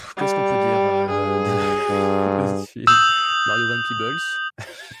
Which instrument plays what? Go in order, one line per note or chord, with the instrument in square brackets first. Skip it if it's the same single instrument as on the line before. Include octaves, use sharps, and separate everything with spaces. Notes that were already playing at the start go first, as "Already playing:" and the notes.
[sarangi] G3
[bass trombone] G2 [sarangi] G#4
[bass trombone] G2
[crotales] D#6 G6 F#7 [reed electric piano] E6